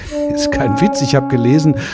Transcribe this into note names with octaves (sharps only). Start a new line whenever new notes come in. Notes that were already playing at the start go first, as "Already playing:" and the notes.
D4
C#4
C#4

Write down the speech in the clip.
Ist kein Witz. Ich habe gelesen,